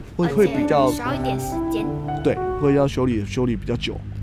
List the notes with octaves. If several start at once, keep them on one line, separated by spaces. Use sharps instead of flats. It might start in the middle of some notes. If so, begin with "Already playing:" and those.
C#3
C#7
D4
C3
G5
E4
D3
F#5
F#4